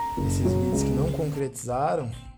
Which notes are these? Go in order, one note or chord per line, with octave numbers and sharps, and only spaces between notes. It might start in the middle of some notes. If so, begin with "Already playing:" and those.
Already playing: A#5
F#1
F#3
C#2
C#3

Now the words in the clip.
esses leads que não concretizaram,